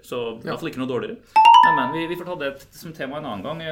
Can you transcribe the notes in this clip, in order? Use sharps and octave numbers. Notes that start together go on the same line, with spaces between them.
A5
A#5
B5
A6